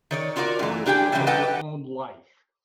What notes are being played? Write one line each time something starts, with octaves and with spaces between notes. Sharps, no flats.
D#3 C#5 D5
D4 F4 F#4 A#4 D5
F#2 E3
A#3 D4 G4 G#4 G5
G#2 C#3 E3 F#3 G3
G4 A4 B4 D#5 F#5 G5